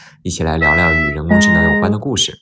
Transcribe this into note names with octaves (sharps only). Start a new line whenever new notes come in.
E5
G#3 A#5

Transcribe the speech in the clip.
一起来聊聊与人工智能有关的故事。